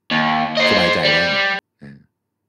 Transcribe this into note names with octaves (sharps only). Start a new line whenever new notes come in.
D#2
C5 D#5
G3